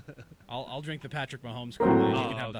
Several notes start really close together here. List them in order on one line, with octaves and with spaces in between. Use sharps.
A#3 C4 F#3 A2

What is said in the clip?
I'll, I'll drink the Patrick Mahomes Kool Aid. You Oh, can have okay.